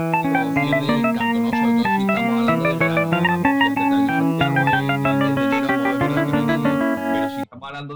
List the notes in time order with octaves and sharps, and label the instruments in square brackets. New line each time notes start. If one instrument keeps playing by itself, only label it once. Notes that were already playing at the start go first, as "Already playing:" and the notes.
Already playing: [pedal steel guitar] E3
A5
C#4
G5
D3 F5
E5
A#3 D5
E5
A#3 A#5
A#3 A5
G3 A5
E5
A#3 F5
E3 E5
D5
E3 C#5
D5
F3 F5
A#5
A5
C#4 A5
A#5
C#4 A5
E3 G5
C#3 F5
G5
A5
C#3 G5
F5
C#4 E5
D5
C#4
A4
C#4 G4
G4
D3 F4
E4
A#3 D4
E4
C#4 D4
E4
C#4